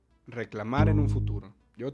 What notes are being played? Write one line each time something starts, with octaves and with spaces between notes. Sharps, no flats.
G#1 G#2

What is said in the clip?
reclamar en un futuro. Yo